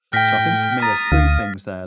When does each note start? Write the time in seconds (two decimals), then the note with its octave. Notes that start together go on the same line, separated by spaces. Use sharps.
0.13 A2 G5 F6 A#6 B6
0.82 A#5 D#6 A6
1.12 D2 F5